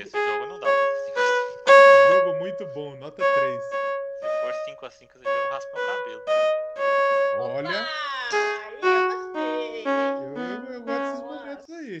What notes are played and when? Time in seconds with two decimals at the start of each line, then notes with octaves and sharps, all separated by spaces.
0.14 G#4
0.65 C#5
1.16 B4
1.67 C#5
3.21 C#5
3.72 C#5
4.23 D#5
5.25 C#5
5.76 B4
6.27 D#5
6.78 C#5
8.32 G#4
8.83 F#4
9.34 D#4
9.86 C#4
10.36 B3
10.88 C#4